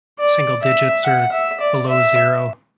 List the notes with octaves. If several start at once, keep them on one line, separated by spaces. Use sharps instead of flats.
D5
E5
F#5
E5
D5
E5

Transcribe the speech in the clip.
single digits or below zero